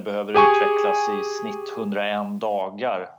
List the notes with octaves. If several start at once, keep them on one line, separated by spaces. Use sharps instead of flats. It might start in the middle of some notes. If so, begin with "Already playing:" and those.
G4 G#4 G#5 C#6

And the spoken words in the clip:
behöver utvecklas i snitt 101 dagar